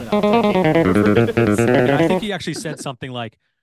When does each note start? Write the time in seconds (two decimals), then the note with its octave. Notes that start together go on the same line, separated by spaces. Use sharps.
0.12 G#3
0.23 G#3
0.33 A#3
0.44 G#3
0.55 F#3
0.64 D#3
0.75 E3
0.85 F#2
0.95 G#2
1.06 G#2
1.17 A#2
1.37 A#2
1.47 G#2
1.58 A#2
1.68 B2
1.74 C#3
1.78 B2
1.88 C#3
1.99 E3
2.10 F#3